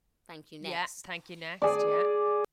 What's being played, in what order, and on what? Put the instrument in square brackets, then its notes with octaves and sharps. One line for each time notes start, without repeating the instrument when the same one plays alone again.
[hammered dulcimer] G#4 D5